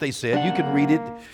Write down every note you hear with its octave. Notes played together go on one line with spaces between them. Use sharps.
F#2 C3 A#3 D4 F#5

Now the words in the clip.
they said. You can read it.